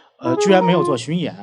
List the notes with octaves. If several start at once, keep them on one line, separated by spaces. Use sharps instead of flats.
E4
G#4
E4
A#4
F4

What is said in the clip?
呃，居然没有做巡演。